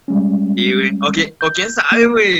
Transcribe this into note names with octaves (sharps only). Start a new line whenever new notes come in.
G3 G#3 C#4
G6
A#3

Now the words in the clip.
Sí, güey. O, qui- o quién sabe, güey.